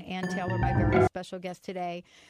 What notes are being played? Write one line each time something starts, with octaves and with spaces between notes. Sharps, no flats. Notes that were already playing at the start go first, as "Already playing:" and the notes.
F#3 A6
A#2 A#5
C2 G5
G#2 E3 E4
F#3 A3 F#4 F5 F#5 C#7